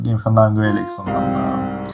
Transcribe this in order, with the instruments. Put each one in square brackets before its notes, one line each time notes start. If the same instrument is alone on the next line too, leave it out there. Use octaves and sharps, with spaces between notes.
[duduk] F4
[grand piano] C2 G#2 F5 [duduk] C4